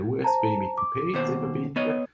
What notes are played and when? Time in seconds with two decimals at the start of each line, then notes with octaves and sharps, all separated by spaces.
0.24 C5 A5 A#5
0.78 D6
1.14 D#2 B2 C5
1.76 B3 C#5 D#5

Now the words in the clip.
USB mit dem PC verbinden